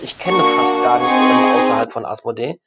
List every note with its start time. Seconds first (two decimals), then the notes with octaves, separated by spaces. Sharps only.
0.25 A#3 D4 F#4 C#6
1.00 C4 D#4 G#4 C#6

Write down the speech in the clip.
Ich kenne fast gar nichts ähm, außerhalb von Asmodee,